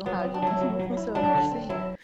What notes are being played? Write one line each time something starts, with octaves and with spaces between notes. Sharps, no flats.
F#3 B3
B3
C4
D4
F#3 E4
F#3
F#3
E4
F#3 D4
D3
C4
F#3 E4